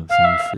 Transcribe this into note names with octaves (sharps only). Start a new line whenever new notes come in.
F5
E5